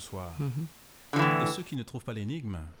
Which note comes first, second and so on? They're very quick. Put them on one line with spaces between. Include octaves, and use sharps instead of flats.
D3 F3 E3 A2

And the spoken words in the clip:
soir? Mhm. Et ceux qui ne trouvent pas l'énigme